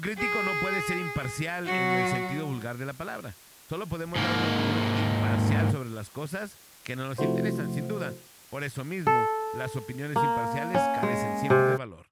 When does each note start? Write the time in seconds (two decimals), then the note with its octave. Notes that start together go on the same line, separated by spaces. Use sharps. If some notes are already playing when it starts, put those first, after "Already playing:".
0.18 G#4
1.66 F#3 F#4
4.16 G#2 A#3
7.18 C3 F3 A3 E4 F#4 C5
9.07 A4
10.16 A#3
10.74 C#4
11.03 G#3
11.50 C3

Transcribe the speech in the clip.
crítico no puede ser imparcial en el sentido vulgar de la palabra. Solo podemos dar una opinión imparcial sobre las cosas que no nos interesan, sin duda. Por eso mismo, las opiniones imparciales carecen siempre de valor.